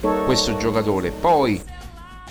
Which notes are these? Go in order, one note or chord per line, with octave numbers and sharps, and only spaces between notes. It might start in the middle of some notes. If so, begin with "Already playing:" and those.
G3 A#3 D#4 A4 C#5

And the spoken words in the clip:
questo giocatore. Poi